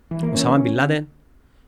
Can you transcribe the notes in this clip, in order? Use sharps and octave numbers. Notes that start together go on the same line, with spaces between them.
E3
A#3
C#4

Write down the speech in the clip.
Ο Σάμαν Μπιν Λάντεν